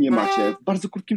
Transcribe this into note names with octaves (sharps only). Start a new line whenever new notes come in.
F#3
E3
G4